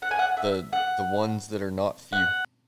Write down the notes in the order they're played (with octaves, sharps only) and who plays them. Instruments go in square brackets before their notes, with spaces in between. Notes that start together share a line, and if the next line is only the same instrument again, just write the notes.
[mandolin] F#5
G#5
F#5
E5
F#5
F#5